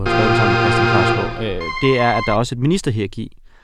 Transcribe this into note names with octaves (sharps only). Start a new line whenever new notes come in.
A#2 F3 F4 G4 D#6
C6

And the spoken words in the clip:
har skrevet den sammen med Christian Klarskov. Øh, det er, at der er også et ministerhierarki,